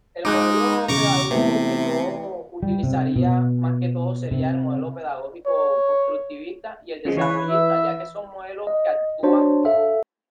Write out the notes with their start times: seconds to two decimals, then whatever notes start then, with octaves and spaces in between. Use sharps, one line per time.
0.25 G#3 D#4 D6 F#6
0.88 E1 C#3 A#5 C#6 D6
1.31 C3 E3 A3 B3
2.63 G3
2.83 C3
3.16 B2
4.31 C3
5.46 C#5
7.05 C#3 F3 G#3
7.17 E3 B4 C#5
7.49 E5
8.67 D#5
9.23 D4 F#4 C5 C#5 A5
9.65 A4 E5 F5